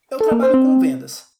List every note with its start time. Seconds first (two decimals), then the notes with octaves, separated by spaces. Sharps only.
0.21 A4
0.32 A#3
0.43 C5
0.54 C4